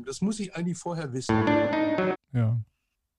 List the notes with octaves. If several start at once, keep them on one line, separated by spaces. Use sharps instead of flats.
A2
D4
D#4
F#3